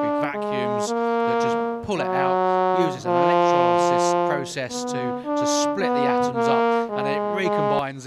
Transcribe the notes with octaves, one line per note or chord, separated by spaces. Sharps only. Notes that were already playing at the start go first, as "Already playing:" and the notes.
Already playing: D4
G#3
A#3
F#3
F3
B3
D4
B3
A#3
G#3
G#3